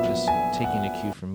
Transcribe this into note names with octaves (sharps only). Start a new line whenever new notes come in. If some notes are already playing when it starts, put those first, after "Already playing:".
Already playing: A#1 A#2 F#3 B3 E5
G#5
F#5